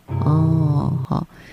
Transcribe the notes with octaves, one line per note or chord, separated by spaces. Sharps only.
G2 C3 G#3 A#3 E4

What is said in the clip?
哦，好。